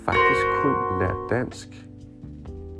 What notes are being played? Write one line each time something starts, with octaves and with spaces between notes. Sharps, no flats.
F#4 A#4 C5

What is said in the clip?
faktisk kun lært dansk